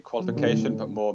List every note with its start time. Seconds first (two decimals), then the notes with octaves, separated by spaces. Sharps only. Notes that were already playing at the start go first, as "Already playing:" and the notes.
0.20 F#3
0.28 A#2
0.37 D3
0.45 A2